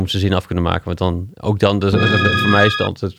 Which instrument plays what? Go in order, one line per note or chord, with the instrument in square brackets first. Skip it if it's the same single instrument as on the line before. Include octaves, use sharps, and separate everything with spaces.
[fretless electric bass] G#2 B2 F3 [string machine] D#6 G#6